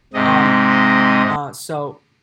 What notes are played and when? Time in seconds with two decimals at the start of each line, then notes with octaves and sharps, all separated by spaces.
0.14 G#2 C3 D#5